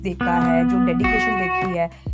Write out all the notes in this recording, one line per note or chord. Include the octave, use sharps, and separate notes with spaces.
B3
F#4